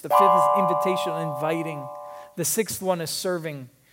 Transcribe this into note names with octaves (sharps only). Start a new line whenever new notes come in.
D5 F#5 G#5 B5 C6 D6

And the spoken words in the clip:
The fifth is invitational, inviting. The sixth one is serving.